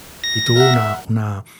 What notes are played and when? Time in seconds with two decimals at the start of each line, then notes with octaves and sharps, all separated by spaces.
0.24 A#6
0.56 A#4 E5 F#5